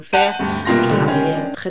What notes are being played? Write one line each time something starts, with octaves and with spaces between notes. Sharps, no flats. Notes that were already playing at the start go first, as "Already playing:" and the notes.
F#5 A5 G6 C#7 D#7
D2 G2 G4
C2 B2 A#3 F4 C6 A#6
C#2 D3 F3 G3
D#3 C#4
D4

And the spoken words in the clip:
faire. Je travaillais très